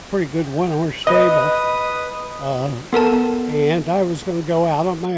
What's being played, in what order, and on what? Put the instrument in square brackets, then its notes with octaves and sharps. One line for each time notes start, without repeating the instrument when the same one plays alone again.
[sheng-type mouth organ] B4 [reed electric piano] D#5 [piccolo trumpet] D#6
[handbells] B3 A4 A#4 A5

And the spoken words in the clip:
pretty good one horse stable. Uh, and I was going to go out on my